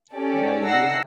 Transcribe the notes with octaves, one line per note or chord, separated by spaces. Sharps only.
C#4 G4 A4 D5
D#4 F#5 E6 A#6 C7